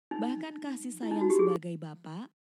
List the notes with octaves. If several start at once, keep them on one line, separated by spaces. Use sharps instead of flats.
D#4
E4
D#4
F#4
G4
G#4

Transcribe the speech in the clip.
bahkan kasih sayang sebagai bapak,